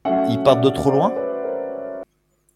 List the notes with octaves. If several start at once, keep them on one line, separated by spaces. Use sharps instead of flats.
F#3 A3 C#4 E5 F#5
D5 E5
C5 D5
B4 C#5
A#4 C5